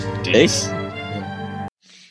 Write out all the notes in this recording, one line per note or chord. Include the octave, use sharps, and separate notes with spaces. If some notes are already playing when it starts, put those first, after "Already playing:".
Already playing: A1 G2 D3 G3 A#4
C#5
E5
G2 D3 A3 F5
G5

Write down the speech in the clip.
Der Echt? Ist, Ja.